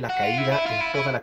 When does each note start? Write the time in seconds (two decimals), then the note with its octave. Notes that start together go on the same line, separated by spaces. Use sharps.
0.09 F#4
0.23 F4
0.38 E4
0.52 E4
0.66 F4
0.80 E4
0.95 E4